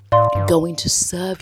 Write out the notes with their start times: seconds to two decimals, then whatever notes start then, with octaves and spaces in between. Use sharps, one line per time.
0.12 A2 D5 F5 C6
0.35 G2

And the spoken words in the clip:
going to serve